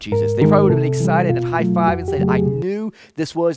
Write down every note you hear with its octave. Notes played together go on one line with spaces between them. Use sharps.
G#2 A#4
D#3 G#3 A#4
C3 A4
E3 G3
B2 F4
F#3 A3
F2 F#4
G4
C#3 F#3 A3
G#4
C3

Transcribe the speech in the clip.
Jesus. They probably would have been excited and high five and said, I knew this was